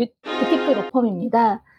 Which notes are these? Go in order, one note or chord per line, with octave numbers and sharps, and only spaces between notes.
C4 D#4 F4 F#4 G#4